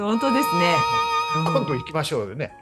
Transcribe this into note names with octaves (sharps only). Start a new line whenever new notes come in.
A#4 D#6